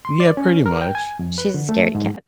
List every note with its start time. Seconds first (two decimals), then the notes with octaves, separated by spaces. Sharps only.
0.05 C6
0.20 D5
0.37 C#4
0.66 A#4
0.81 G5
0.95 G#5
1.19 F2
1.38 B4
1.54 D3
1.69 A3
1.95 G#2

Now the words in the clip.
Yeah, pretty much. She's a scaredy cat.